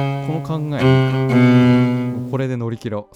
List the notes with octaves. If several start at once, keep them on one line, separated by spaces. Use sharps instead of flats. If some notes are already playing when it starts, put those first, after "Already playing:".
Already playing: C#3
C3
B2